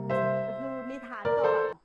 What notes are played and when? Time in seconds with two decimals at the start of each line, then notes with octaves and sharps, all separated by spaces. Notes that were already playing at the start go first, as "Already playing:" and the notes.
Already playing: C3 G3 A#3
0.10 C5 E5
1.25 A#4 D5
1.44 A4 C5